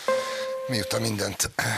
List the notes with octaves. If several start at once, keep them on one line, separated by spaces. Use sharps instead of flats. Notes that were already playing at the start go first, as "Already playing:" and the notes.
C5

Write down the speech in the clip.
Miután mindent